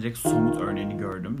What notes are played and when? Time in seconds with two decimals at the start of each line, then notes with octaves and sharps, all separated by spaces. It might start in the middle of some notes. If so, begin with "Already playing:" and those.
0.25 D#3 F4